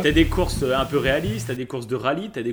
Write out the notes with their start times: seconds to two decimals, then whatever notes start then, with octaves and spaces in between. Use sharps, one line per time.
0.09 D1 G#2
0.53 F3 G#3
0.78 E3
1.07 F4
1.25 A#2